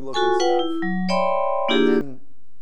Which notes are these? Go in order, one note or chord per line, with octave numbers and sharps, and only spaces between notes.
F4 F#4 A4 G#5 C#6
F4 B4 F#5 G5
E4
F#3
C#5 D5 E5 G5 B5 C6
A#3 D4 E4 F4 G4 G#4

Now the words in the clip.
looking stuff, and then